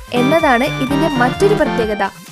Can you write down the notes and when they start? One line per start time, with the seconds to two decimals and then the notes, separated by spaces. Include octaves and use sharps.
0.16 D#3 G3 D6
0.67 D3
0.90 D#3 G3 A#5
1.16 D3 F3
1.28 F5
1.40 D#3 G3
1.65 F3 A3 G5